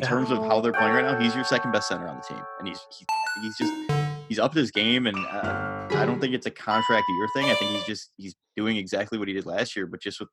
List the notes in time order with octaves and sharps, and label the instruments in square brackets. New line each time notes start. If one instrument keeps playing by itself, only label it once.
[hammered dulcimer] A3
[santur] A4 C#5 F#5 G5
[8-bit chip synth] A5
F#6
D#4
D3
[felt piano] F#6 C#7
D6 E7
G1 F6 F#6
[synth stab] D3 G#4 B5 [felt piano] F#3 G3
[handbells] B5 A6
[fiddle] D5